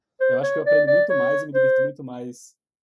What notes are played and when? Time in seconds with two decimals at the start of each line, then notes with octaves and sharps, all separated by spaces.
0.20 C5
0.43 C#5
0.66 D5
0.87 D5
1.09 C#5
1.54 C5